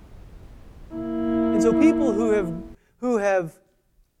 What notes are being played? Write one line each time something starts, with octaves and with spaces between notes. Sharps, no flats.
A#3 E4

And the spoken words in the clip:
And so people who have, who have